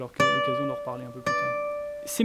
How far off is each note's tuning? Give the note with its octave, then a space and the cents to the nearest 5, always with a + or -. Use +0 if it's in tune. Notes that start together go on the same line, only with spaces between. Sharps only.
D5 -15
D5 +0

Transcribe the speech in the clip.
l'occasion d'en reparler un peu plus tard ces